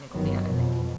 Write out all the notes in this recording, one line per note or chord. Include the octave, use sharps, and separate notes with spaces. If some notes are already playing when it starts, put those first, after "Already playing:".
G1 D#3 F#3 B3
F2 B2